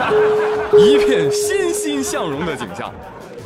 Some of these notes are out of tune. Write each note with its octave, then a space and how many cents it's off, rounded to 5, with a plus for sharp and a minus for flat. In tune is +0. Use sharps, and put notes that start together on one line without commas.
G#4 +45
G#4 +5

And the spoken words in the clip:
一片欣欣向荣的景象。